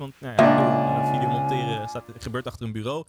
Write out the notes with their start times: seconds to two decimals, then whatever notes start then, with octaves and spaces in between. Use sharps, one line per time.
0.39 C#2 A#2 D4 E5 G#5